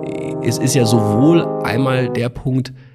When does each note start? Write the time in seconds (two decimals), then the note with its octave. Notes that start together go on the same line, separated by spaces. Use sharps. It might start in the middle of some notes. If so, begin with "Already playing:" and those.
Already playing: F2 C3 D#3
0.72 D#3 G#3 C4 G4
1.85 B2 B3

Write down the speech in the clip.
es ist ja sowohl einmal der Punkt,